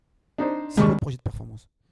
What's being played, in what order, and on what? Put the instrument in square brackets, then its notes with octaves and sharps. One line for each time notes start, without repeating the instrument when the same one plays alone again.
[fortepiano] D4 D#4 C5
[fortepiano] D#2 G3 C#6 [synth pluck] G#3 D4